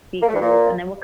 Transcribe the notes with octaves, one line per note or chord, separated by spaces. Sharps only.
A#3
A3
G2
A#2